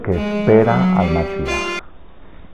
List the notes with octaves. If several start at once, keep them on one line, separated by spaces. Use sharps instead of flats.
G#3
F#3
G3
F4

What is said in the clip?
que espera al Mashiach.